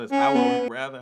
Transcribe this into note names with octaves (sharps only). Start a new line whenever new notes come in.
C#4
B3